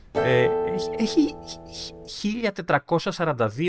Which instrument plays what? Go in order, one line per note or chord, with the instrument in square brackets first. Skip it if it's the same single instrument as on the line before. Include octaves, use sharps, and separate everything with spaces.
[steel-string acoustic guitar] E2 A4 E5 G5